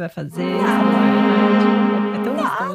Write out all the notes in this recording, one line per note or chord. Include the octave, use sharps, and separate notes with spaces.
G#3 A#3 C4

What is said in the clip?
vai fazer, Nada. você não vai, né? Tipo, é, é tão Nada.